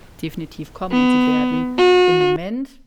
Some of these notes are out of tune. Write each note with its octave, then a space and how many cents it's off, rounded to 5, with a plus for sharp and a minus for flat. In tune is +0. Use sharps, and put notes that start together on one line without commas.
B3 +25
F#4 -40